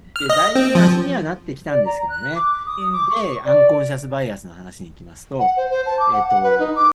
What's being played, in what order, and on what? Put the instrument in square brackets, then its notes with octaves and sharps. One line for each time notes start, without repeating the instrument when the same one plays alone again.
[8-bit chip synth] F6
D#5
C4
F3
[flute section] D5
A#5
F#6
D6
D#6
D6
C#6
D5
[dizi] F#5
C5
C5
A5
D6
F#5
F#5
B4
D#4
D6